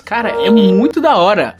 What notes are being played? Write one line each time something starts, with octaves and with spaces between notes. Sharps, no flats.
A#2